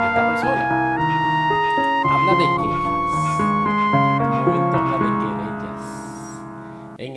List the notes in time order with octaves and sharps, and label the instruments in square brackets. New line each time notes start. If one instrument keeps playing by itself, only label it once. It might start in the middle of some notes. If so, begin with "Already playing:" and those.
Already playing: [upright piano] G2 A#3 [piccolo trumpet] F5
[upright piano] A#3
[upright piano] C2 [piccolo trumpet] G#5
[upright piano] C2
[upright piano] D#3 [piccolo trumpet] A#5
[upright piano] D#3
G#4
C#4
[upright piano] C#2 [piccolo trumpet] C6
[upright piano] F3
[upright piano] G2 [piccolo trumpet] C#6
[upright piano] G2
D#2
G#3
[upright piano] G#3 [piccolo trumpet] C6
[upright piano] C#3
[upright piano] A#3 [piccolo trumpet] C#6
[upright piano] F3
C2
G#3